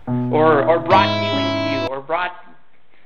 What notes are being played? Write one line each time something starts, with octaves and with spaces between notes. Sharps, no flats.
B2
E4
G#2 E4
C#4